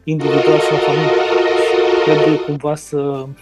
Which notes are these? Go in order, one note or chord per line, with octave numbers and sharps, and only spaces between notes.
F4 F#4 A4 A#4 D#5